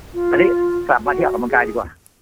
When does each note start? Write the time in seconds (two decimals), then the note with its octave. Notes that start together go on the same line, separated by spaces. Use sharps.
0.14 F4
1.05 F#4
1.50 G#4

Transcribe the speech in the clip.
ตอนนี้กลับมาที่ออกกำลังกายดีกว่า